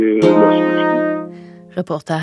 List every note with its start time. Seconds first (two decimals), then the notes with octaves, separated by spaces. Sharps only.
0.22 F3 G#3 D#4 C5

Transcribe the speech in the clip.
i løse luften. Reporter